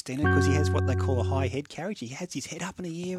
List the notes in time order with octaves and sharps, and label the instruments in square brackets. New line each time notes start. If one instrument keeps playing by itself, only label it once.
[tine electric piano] F#2 F#4 G6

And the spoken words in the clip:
Dana, because he has what they call a high head carriage. He has his head up in the air.